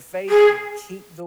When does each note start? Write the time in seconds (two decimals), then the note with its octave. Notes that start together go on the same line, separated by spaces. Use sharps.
0.29 G#4